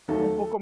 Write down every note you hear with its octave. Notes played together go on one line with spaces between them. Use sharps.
D#2 D#3 F#3 A3 A4